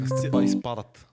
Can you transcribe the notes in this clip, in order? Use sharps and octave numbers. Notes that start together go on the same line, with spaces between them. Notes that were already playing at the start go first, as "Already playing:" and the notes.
Already playing: C3
C5
G3 B3 D4 B4